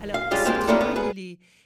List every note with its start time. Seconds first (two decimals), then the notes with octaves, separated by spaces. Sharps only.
0.14 F5
0.31 G3 G#3 C#4 F4 G4
0.45 G#3 A#3 C4 F4 G4 C5
0.68 F2 A#3 C#4 E4 A4 D5
0.81 B3
0.96 G#4 B4